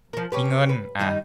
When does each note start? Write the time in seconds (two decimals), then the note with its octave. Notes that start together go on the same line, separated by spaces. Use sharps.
0.13 F3 A#4
0.32 C#4 G4 B4
0.69 B4
0.99 D#3 G3 D#4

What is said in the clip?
มีเงินอะ